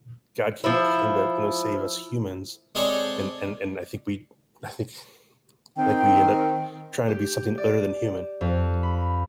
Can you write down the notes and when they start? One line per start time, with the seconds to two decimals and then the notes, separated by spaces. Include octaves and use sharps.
0.64 F3 E4
2.75 G#3 C4 G#4 A4 C#5 D5
5.77 D#3 C4 G5
7.08 G4
7.58 D5
8.41 F2
8.83 B5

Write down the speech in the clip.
God came to you know save us humans, and and and I think we I think I think we end up trying to be something other than human.